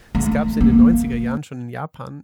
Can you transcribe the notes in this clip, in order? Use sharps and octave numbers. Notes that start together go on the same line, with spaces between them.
A3
A#3